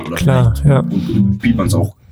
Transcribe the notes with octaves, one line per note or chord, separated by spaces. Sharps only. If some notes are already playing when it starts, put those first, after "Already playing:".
F2 F3 F#3
C#2
D3 F3 A#3
F#2 A#2 G3
D2 B2 A3 C4
G2 A#2 D#3 C#4